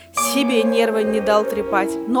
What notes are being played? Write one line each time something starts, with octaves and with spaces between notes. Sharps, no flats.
F3 A#3 B3 C#5 G#5 D6
C5
C#4 G4 A#4 D#5
E4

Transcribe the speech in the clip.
себе нервы не дал трепать, но